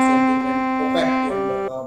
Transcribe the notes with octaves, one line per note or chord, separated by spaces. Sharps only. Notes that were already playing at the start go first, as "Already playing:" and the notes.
Already playing: C4
C4
C4
G3